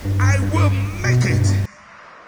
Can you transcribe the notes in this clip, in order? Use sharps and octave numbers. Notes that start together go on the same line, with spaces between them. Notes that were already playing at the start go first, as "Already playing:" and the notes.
G2
G2
B2
G2